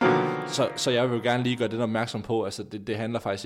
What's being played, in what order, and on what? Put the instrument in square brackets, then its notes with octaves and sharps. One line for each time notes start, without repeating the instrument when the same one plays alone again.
[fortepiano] B2 D3 D#3 F3 F#3 A#3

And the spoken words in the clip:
Så, så jeg vil gerne lige gøre det opmærksom på, altså det, det handler faktisk